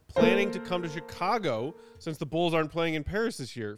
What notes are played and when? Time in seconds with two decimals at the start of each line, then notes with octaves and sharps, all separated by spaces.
0.16 A#3 A4 A#4 C5